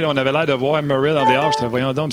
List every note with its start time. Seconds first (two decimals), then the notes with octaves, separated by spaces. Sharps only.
1.19 A4
1.27 C5
1.34 D5
1.41 A4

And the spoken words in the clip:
Là, on avait l'air de voir Murray dans des Je J'étais voyant donc, il me